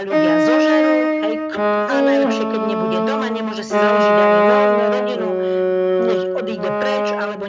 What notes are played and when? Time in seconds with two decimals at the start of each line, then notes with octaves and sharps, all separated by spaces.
0.11 D#4
1.55 G#3
1.92 C#4
2.26 A3
3.71 G#3
5.15 F#3
6.59 G#3